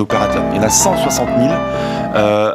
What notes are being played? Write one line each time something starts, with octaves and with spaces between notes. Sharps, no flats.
C2 D5
D5
C3 E3 A3 D#5
C2
A5
C3 E3 A3 A#5
E5
C2 F5
D#5
C3 E3 A3 E5
C2 D5
C3 E3 A3
B1 D#5
E5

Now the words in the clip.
opérateur. Il y en a 160 000 euh,